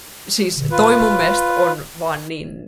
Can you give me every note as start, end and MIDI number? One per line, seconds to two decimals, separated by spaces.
0.71 1.72 65
0.71 1.72 71